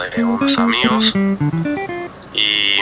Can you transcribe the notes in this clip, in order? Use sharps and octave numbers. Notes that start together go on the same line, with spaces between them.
A#3
C#4
A#3
A#3
A3
G3
D3
E3
D4
G4
F4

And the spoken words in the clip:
de unos amigos. Y